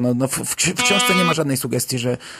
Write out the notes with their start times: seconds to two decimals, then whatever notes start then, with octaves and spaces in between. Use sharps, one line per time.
0.79 B3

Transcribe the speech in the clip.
No, no w, w książce nie ma żadnej sugestii, że